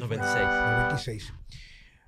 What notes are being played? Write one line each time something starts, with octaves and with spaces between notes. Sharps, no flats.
G3 B3 F#5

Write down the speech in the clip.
96. 96.